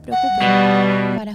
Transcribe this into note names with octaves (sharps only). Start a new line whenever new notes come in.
F#5
B2 G3